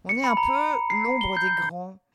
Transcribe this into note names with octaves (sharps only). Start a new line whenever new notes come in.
C#7
B5
A#5
C7
G7
G6